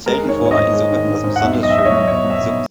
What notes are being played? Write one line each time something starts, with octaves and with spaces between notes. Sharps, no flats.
G#3 A#4
D#3
C#5
G#2
C#5
D#5
G#2
G#3
D#3
G#2
G#2
F#5
B2 E5
F#3
D#5
E5
B2 D#5
C#5
F#3
D#5
B2 C#5
F#3
E5
B2